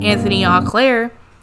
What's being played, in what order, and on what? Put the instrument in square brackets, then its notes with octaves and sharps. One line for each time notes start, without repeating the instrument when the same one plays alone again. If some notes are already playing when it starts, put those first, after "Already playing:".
Already playing: [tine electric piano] G2
[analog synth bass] B2 [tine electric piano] A#3
[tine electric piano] F#3
F#2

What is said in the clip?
Anthony Auclair.